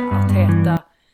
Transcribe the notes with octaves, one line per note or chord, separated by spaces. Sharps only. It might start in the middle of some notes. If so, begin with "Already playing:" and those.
Already playing: B3
G2
G2
E3